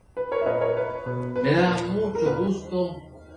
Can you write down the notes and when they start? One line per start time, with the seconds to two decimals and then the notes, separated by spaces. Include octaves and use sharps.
0.17 B4
0.31 A#4 C#5
0.41 E5
0.46 A#2 B4 D#5
0.61 A#4 C#5
0.77 B4
1.06 B2 B4
1.20 B4
1.36 B4
1.66 A#2
2.15 A#4
2.25 A#2 B4